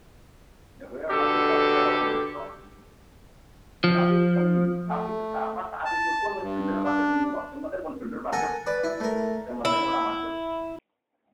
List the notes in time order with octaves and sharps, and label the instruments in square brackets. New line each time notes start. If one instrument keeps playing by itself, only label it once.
[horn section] B2 D3 G4 A4
[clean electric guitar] F3
[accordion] A3
A5
G2
D4
[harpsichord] A4 A#4 F#5 G#5 A#5
B4 D5
E4
A3 A#4
[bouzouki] E4